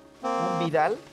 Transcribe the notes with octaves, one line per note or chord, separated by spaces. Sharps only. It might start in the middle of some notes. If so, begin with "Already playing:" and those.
A#3 C4